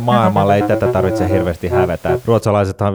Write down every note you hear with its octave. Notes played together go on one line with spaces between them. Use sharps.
G#3
F#3
D#3
C#3
G#2
A2
B2
B2
A2
G#2
A2
B2
B2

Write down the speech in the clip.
maailmalle, ei tätä tarvitse hirveästi hävetä. Et ruotsalaisethan